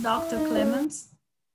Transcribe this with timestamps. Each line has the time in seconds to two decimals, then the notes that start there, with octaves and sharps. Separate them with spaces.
0.16 E4
0.36 D#4
0.56 C#4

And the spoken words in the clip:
Dr. Clemens